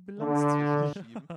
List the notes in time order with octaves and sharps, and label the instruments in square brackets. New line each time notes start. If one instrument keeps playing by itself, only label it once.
[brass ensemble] D3